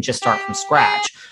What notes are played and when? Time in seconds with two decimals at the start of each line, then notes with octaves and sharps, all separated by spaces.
0.22 G4
0.74 G#4